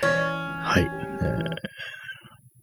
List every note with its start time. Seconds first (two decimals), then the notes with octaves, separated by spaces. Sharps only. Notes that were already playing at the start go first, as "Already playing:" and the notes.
0.03 E3 C#4
0.48 E3
0.92 G4
1.38 E3